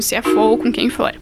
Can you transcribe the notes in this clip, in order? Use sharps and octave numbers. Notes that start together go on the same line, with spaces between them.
D4 D#4 F#4 G4 A#4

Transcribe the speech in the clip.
CFO, com quem for.